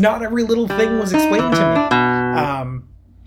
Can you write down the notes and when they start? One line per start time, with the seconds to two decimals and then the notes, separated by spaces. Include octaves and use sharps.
0.70 G3
1.14 D#4
1.39 E3
1.52 E3
1.75 D4
1.91 B2